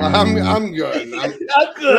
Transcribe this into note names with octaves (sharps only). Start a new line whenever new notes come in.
F#2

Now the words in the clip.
I'm I'm good. I'm, I'm good.